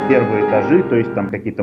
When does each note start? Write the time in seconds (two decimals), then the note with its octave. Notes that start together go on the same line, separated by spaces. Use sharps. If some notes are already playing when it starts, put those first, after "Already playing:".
Already playing: G#2 D#3 G3 C4 G#4
0.10 G#4
0.33 A#4
0.41 G#4
0.48 G4 A#4
0.55 C2 C3 F3 G#3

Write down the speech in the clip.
первые этажи, то есть там какие-то